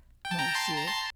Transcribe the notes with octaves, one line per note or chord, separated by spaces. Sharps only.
G5
A5
G5 A#5
A5 C6
A#5
A5 C6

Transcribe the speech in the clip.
某些